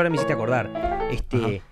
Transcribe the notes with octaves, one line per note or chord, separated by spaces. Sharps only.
A#4
A2 E3 C#5
E4
F4
G4
A4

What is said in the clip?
ahora me hiciste acordar. Este...